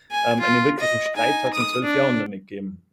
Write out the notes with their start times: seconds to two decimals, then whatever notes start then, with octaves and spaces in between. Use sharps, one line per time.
0.11 G#5
0.40 F4
0.79 D#5
1.16 D#4 G#5
1.53 D#6
1.83 D4